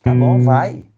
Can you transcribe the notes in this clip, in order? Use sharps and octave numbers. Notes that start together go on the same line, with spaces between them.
B2